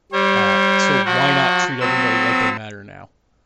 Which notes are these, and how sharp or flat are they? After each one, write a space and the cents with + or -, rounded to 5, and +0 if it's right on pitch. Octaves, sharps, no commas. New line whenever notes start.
G3 -5 C#5 -45
F3 +45 F#4 +15
F#3 -35 C4 -35 E6 +0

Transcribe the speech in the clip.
Uh, so why not treat everybody like they matter now?